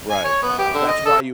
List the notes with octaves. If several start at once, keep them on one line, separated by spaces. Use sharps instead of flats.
G#5
C#5
B3
G4
D3
D#5
A4